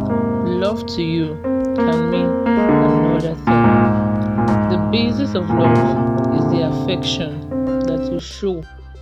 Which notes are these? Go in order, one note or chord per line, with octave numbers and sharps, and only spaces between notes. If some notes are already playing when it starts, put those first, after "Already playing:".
Already playing: G#2 C3
A#3
C4
A#3
A#3
C4
A#3
G#3
D3
A#2
G#2
A#2
G#2
A#2
C3
A#2
C3
A#2
C3
A#2
C3
D3
C3
D3
C4
C4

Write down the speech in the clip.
Love to you can mean another thing. The basis of love is the affection that you show